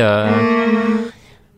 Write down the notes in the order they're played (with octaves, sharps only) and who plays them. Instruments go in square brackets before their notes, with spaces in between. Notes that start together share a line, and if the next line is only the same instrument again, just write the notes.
[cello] A3 A#3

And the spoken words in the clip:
à...